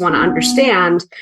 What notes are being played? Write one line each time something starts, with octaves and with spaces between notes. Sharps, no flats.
D4
D#4
B3